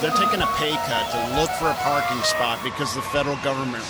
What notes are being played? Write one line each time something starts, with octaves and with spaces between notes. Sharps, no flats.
D#6
C#6
A#5
A#5
G#5
G#5
F#5
G#5
F#5
F5
D#5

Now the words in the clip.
They're taking a pay cut to look for a parking spot because the federal government